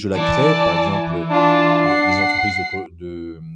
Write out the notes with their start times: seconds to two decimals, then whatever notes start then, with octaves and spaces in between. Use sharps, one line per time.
0.16 E3 D5 A5
1.31 D4 F4 A5
1.84 F#5 C7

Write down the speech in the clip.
je la crée, par exemple, les, entreprises de,